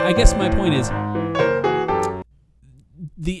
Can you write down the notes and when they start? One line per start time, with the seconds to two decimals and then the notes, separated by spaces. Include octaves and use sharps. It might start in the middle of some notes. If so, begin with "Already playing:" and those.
Already playing: E3 C5 D5
0.16 A1
0.40 A2
0.66 G#1
0.91 G#2
1.15 E3
1.35 C#5
1.39 F#1 A#4 C5
1.64 E3 F#4 G#4
1.88 F#2 G4 A4